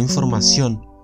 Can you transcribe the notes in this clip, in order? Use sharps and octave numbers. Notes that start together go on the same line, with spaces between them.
F#3
A#3